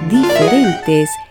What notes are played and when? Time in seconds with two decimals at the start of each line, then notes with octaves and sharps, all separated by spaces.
0.23 F4
0.30 D5
0.36 E5
0.42 G#4
0.48 F#5